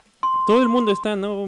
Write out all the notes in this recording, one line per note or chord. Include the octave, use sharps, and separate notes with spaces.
C6